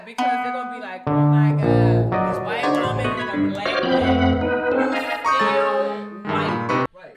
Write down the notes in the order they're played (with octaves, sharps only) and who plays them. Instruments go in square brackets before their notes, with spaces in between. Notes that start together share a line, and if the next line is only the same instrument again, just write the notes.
[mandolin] B3
[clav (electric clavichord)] D3
A#1
F#3 D5 D#5
[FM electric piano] D3 D#4 F#4 C5 D5 G#6
A1 C5
B2 A3 D#5 C#6 D#6 F#6
B5 G#6 B6
G2 D3
[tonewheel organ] F#4 C5 C#5 D#5 D6 F6
F3 B3 C4 B5 G6
F2 A3 B3 C4 F#5 B5
B3 D#4 B4
C4 C#4 D#4 A4 C5
D#5 F5 G#5 A#5
[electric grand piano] A#5 C#6 D#6 G6
G#3 A4 A6
G2 D#3 G#3
A#2 B5
C3 D#4 B4 B5 C#6